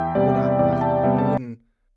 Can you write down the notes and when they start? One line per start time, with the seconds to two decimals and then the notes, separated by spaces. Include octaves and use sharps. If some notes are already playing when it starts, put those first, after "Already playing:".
Already playing: E2 E5 G5
0.15 C3 G3 B3 D5
0.37 E5
0.59 E2 D5
0.73 G5
0.81 A5
1.03 C3 G3 B3 E5
1.18 A5